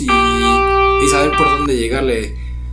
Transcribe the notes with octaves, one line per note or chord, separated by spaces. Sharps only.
G4
G4